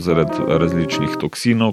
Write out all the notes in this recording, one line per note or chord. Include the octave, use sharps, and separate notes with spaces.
F3 E4
E4
F3 D#4
C4
C3 C#4
C3
F3 D#4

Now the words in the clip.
zaradi različnih toksinov,